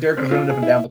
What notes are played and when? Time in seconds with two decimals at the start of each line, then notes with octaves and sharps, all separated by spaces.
0.17 C4
0.31 F4
0.50 G#4
0.62 E4